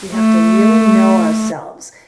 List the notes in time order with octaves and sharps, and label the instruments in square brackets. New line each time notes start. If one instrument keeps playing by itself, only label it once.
[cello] A3